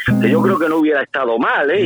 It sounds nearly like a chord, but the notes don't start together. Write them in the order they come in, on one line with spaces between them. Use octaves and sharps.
B2 G#3 C4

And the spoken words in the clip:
que yo creo que no hubiera estado mal, ¿eh?